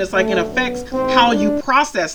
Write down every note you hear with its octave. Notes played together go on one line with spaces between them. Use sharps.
F#2 D3 F#3 A3
B3
A1 G#2 D#3 G#3 C4
D4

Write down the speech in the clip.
it's like it affects how you process